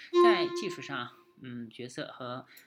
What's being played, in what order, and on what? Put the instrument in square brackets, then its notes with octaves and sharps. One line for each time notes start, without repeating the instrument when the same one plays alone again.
[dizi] F4